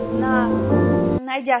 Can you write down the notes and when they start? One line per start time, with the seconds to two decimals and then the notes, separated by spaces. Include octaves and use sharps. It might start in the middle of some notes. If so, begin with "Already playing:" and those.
Already playing: A2 A3 A#4 C5
0.11 A2
0.31 A3 C5
0.50 G2 C5
0.70 F3 A#3 D4 D5
0.90 G2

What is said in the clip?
на, найдя